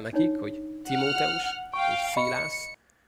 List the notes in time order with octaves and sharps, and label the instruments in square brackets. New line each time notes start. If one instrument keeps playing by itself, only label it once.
[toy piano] D4 D#4 C#5
[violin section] F#5 F6
[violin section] F5 G5 [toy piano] C#6
[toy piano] D#5 B5 C#6 [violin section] C#7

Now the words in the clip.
nekik, hogy Timóteus és Szílász,